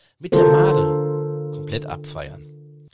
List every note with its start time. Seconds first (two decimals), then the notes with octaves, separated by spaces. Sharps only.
0.32 D3 F4 A4 A#4 C5